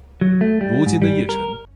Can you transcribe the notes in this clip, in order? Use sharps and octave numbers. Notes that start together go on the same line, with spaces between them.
F#3
A3
G3
G#2
G3
A#4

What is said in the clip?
如今的叶晨